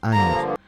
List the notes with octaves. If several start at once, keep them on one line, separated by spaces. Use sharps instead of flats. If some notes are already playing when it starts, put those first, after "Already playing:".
G2 D3 F3 A#3 A#5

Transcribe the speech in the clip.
años,